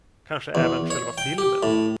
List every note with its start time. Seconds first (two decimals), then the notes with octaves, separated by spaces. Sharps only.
0.55 E2
0.90 C#5
1.18 G5
1.38 G4
1.63 A2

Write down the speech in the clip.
kanske även själva filmen.